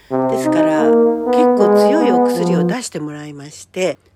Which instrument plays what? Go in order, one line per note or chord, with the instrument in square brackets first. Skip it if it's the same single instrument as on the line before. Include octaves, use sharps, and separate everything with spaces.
[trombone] C3
D#4
A#3
B3
G#3
B3
F3